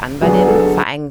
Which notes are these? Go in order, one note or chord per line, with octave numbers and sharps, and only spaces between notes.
D3 F#3 B3 D4 G#4
A4